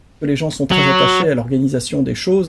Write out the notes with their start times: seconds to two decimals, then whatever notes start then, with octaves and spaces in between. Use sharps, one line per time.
0.71 F#3